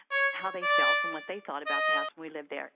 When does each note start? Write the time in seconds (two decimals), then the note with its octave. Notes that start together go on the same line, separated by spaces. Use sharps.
0.11 C#5
0.63 D5
1.67 D#5